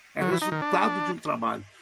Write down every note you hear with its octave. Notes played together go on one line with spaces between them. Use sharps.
F#3
E3
D#4
D#3
D4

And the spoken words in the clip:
É resultado de um trabalho.